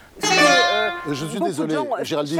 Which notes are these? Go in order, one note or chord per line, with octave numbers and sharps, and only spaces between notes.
G#4
F#4
D5
F4